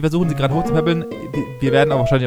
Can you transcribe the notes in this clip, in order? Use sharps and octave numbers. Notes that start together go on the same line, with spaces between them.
C#3
F#2
A#3
C5
B4
A#4
E5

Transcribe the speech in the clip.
versuchen sie gerade hochzupäppeln. Wir, werden aber wahrscheinlich